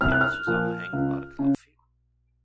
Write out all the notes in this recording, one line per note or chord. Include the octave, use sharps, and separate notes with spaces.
C2 F6
F#6
F6
A#2 F3
C#2
C#3